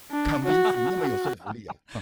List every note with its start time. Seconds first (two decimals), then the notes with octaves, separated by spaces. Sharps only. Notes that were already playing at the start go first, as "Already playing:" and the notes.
0.11 D4
0.45 F#4
0.79 F#4